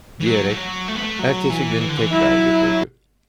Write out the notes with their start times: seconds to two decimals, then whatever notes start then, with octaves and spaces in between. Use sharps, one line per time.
0.20 E3
0.26 F#3
0.51 A3
0.57 F#3
0.88 A3
0.95 B3
1.02 A3
1.19 F#3
1.50 E3
1.81 E3
1.89 D3
1.97 E3
2.12 F#3 E4